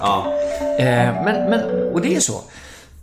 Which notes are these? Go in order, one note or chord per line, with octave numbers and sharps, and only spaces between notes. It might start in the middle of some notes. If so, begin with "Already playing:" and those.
Already playing: E5
C#4 D5
E5
C#4 D5
G#5
F#3 F#5
E5
B3 D5
C#5
A4
F#3 B4
F#3